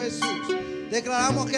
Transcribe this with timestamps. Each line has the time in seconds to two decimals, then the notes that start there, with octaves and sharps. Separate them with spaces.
0.22 G5 C6 C#6 F#6
0.49 F#4
1.30 B2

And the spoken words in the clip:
Jesús, declaramos que